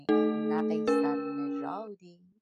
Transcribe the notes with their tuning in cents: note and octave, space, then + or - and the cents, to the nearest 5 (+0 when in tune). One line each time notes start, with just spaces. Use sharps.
A3 +0 D#4 +0 A4 -35
C#4 +40 A#4 +30